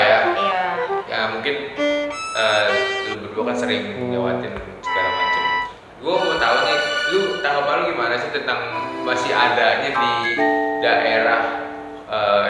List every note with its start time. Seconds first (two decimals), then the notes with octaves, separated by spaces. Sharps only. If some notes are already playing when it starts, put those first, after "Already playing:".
0.24 F4
0.36 D6
0.53 F#5
0.76 B4
0.88 G4
1.77 D4
2.13 E6
2.68 G4
3.37 B3
3.96 B2
4.86 C4 A4 B5
6.15 D5 F#6
8.72 C3 E4 B5
9.94 G#5 A#5 C6 D6 E6 G6
10.23 G#6 C7 C#7
10.37 D4 A4 E5 G5 A5 A#6